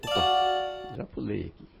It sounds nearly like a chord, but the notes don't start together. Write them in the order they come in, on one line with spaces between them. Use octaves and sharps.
A5 D5 F5 F#4